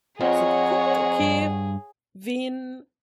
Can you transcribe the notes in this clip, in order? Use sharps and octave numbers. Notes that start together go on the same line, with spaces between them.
F2 C4 F4 G#4 C#5 F#5 A#5
G2